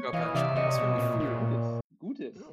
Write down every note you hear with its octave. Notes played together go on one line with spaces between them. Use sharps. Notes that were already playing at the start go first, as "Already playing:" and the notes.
Already playing: C#5
E3 D#5 F5
C3 D5 E5
C3 C#5 D#5
B2
A#2
A#2